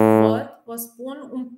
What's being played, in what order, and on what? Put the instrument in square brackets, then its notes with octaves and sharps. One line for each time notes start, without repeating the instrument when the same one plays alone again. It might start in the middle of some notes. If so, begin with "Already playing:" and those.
Already playing: [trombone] A2